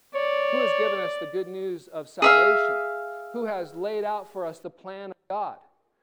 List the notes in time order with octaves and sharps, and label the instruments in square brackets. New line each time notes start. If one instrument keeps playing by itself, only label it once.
[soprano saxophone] C#5 [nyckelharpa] D5
[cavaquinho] G#4 E5 F5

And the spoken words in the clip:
Who has given us the good news of salvation? Who has laid out for us the plan of God?